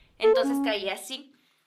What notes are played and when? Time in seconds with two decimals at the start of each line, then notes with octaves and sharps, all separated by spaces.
0.24 A4
0.34 C5
0.44 C#4